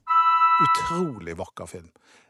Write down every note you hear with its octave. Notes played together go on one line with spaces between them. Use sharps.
B5 E6